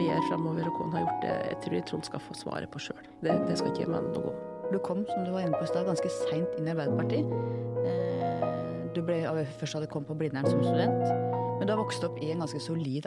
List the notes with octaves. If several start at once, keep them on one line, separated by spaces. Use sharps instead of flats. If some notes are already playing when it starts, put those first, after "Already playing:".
Already playing: D#3 F#3 C#4 B5
A#5
B5
A#5
G#5
F#5
C#5
F3 G#3 C#4 D#5
A#4
B4
B4
F5
C#5
D#5
B4
C#5
C#5
B4
B4
A#2 G#3 B3 B4
A#4
B4
C#5
F5
D#5
A#2 F3 B3 C#5
F5
F#5
F5
F#5
A#5
B5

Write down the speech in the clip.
å gjøre framover, og hva han har gjort, det jeg tror jeg Trond skal få svaret på sjøl. Det, det, skal ikke jeg mene noe om. Du kom, som du var inne på i stad, ganske seint inn i Arbeiderpartiet. Eh, du ble, først hadde kommet på Blindern som student, men du har vokst opp i en ganske solid